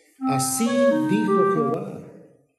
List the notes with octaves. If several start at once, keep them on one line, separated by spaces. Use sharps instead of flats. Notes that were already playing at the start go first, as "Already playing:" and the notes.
C4
C#5
D#4
G4
A#3